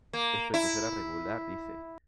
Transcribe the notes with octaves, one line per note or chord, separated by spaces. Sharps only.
A#3
E4